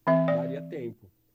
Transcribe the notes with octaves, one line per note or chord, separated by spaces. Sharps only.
E3 C4 E5
D5